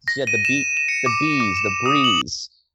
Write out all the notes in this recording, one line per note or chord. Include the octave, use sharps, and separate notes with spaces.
A#6
D#7
E7
E7
C#7
D6
D6
E7
D#6
F#7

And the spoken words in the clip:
She had the bee, the bees, the breeze,